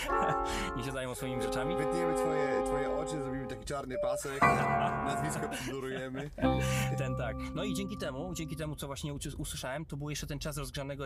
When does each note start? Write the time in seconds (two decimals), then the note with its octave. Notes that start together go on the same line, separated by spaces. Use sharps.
0.08 C#4 F4 G4 A4
1.20 C4 G#4
3.94 D5
4.41 D1 C#2 C#6 D6 B6 D7
6.42 C2 C4 D6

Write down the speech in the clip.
nie się zajmą swoimi rzeczami. Wytniemy twoje, twoje oczy, zrobimy taki czarny pasek, tak? nazwisko przydurujemy. Ten tak. No i dzięki temu, dzięki temu, co właśnie usłyszałem, to był jeszcze ten czas rozgrzanego